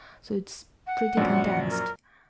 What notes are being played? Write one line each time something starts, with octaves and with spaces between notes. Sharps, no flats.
F#5
A#1 F#2
A#4